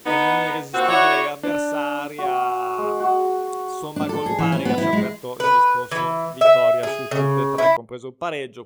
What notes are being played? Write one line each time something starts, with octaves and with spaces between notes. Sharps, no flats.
B3 D#4
D#2 A#2 C4 F#4
E4 F#4 C#5 D5 E5 F#5
D4
F#4
G#3
F#4
D4
A4
G#4
E3
C#4
B3
E4
G#3
B4
E3
E5
G#4
C#3
E4